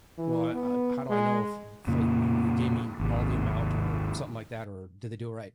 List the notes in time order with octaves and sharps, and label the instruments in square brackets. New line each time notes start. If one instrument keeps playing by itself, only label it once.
[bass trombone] E3
B3
G#3
[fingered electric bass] F2 A#2 C#3 A#3
G#1 D#2 C3